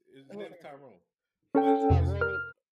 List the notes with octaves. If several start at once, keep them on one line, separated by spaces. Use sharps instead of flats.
C#4 A4 G5
F2 C3
A#4 F6